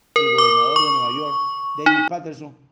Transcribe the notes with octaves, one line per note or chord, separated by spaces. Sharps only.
A#4
D6
C#6
D#4